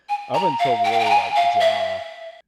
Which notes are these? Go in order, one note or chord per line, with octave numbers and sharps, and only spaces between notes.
G#5
A#5
F5
G5
F5
G5
A#5
G#5
F5
E5